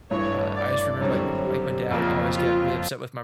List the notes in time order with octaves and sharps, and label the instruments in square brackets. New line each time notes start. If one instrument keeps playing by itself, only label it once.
[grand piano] G2 E3 A3 [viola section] C#5
[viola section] D5
[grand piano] F#2 D3 G3 C4 [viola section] C#5
[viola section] G4
[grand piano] F2 C#3 F3 A#3
[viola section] F4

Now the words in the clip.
uh, I just remember like like my dad would always get really upset with my